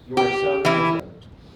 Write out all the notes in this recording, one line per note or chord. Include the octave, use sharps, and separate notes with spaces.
G4
E3 E4